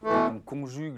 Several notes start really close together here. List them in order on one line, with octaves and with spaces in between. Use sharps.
A3 E3 B2